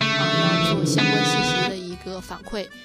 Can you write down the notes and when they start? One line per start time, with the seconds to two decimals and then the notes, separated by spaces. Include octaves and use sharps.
0.01 C#3 A3
0.12 D3
0.23 D#3
0.33 E3
0.44 F3
0.55 E3
0.66 D#3
0.77 D3
0.87 C#3
0.99 D#3 B3